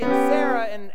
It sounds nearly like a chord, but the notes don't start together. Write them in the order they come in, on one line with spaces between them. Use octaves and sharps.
B3 C#4 G4